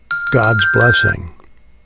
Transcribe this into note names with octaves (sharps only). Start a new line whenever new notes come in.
F6
F6
F6
G6
G6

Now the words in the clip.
God's blessing.